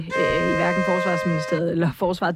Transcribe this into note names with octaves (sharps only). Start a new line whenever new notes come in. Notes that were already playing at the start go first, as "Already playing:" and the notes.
C5 D#5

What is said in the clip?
øh, i hverken Forsvarsministeriet eller Forsvaret.